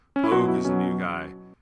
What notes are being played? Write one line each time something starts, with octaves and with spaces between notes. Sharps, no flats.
C#4
E4
B2 F#3 F#4
E4
B2 F#3 C#4